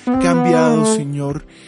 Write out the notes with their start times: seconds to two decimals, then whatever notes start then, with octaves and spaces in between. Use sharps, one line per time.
0.07 B3
0.14 C4
0.33 B3
0.53 B3
0.68 A#3
0.74 A3